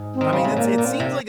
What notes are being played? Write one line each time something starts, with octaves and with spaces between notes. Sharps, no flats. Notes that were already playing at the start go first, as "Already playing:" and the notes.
Already playing: G#2
C4
D#3
C#3
C3 G#3
A#2 A#3
A#2
C4
C3